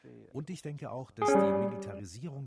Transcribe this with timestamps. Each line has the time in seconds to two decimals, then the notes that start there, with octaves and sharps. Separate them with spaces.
1.22 G#4
1.28 C#4
1.35 G3